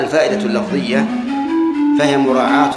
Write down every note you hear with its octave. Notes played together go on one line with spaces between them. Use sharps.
G#3
F#3
A3
B3
C#4
E4
D4
C#4
B3
C#4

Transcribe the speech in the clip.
الفائدة اللفظية فهي مراعاة